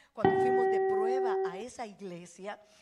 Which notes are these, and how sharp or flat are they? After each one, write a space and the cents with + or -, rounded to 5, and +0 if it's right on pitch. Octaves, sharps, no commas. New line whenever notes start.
G4 -40